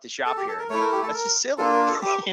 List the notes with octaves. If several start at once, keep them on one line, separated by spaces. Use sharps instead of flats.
A4
G4
A4
A#4
A3 E4 C#5
A#4
G4
A4
A#4
A#3 D4 F4 A4
A#4
A4
G4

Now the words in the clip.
to shop here anymore. That's just silly. you